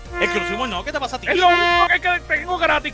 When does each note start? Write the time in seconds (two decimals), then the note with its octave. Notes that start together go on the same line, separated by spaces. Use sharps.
0.13 F4
1.48 F4